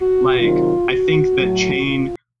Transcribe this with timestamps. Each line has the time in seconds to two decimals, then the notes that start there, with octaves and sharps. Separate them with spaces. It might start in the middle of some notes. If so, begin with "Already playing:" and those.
Already playing: F#4
0.40 C3 D#3 F#3 F4
0.89 F#4
1.37 A2 F#3
1.85 F4